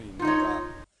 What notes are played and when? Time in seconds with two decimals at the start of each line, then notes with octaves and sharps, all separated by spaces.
0.19 F4
0.22 D#4
0.25 D#5
0.27 C#5